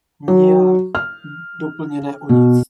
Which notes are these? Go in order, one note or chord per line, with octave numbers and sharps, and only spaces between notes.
F#3
F6
B2